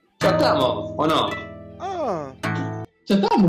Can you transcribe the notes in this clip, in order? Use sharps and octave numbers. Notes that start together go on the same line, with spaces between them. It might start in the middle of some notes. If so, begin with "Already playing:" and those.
E2 G#2 E3 D#4 D5
D5 E5
A2 E3 F#4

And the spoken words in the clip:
Ya estamos, ¿o no? Ah, Ya estamos.